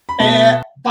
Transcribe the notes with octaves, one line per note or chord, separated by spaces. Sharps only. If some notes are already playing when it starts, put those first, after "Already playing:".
B5
B2 A5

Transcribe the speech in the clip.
é,